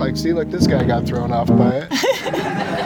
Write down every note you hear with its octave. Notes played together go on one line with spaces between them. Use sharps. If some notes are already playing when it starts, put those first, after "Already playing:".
Already playing: D#2 D#3 G#3
F1 D#2 D3 F3 G#3
A#2 G3 A#3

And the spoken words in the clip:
Like, see, like this guy got thrown off by it.